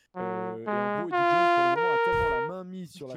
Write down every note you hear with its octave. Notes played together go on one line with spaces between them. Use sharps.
F#3
G#3
F4
A#4